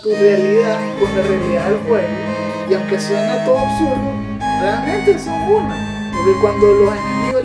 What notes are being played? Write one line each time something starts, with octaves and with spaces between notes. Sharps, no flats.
D#3 G#3 D#4 D#5
C5
D#3 G#3 C#4 A4
C5
G#2 E3 A3 D#4
C5
D#3 G#3 D#4
E5
A2 G#3 C#4 G#5
G#2 D#3 A3 C4 G#5
F#5
G#2 D#3 A3 G#5
A5
A2 G#3 C#4 C6
C6
C#3 G#3 C4 D#4 C6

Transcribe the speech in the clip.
tu realidad con la realidad del juego. Y aunque suena todo absurdo, realmente son una. Porque cuando los enemigos